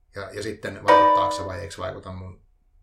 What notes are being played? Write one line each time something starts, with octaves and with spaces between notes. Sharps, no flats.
D#4 B4 D5